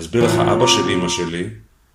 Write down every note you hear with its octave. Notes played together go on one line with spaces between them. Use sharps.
A2 C3 E3 F#3 F4
A#5 D6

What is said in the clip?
אסביר לך, אבא של אמא שלי,